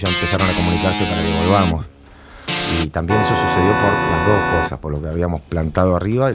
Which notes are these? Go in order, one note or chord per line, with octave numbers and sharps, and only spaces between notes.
F3
G#2
D3 F3
E2 C#3 F#4 B4 F#5 A5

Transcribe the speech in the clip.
ya empezaron a comunicarse para que volvamos. Y también eso sucedió por las dos cosas, por lo que habíamos plantado arriba y